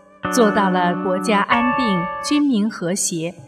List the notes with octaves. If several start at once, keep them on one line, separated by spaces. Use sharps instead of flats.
F#3 D4
C#5 D5 A5